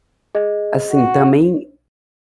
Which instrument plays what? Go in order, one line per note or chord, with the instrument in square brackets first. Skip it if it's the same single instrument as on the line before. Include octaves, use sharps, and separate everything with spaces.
[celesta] G#4 D#5
[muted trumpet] F#4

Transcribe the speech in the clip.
Assim, também